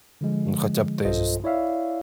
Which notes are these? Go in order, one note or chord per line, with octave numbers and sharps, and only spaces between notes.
D3 F3 G#3
B1 G2 F4 A4 C5 D#5
E4 C#5 D5 E5 F5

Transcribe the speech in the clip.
Ну хотя бы тезисно.